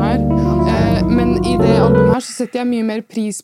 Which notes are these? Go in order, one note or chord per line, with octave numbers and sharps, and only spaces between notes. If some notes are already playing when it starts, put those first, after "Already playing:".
Already playing: D2 D3 G3 A#3 D#4
E4
F4
E4
A#1 G#2 D#3 F#3
D#4
E4
F4
F#4
F4
D#2 C#3 F#3 A3 C4 A4
A#4
B4
B4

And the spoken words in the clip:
her. Ja, men jeg- eh, men i det albumet her så setter jeg mye mer pris